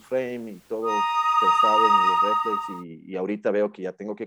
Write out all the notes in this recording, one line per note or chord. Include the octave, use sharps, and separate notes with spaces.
A#5 D#6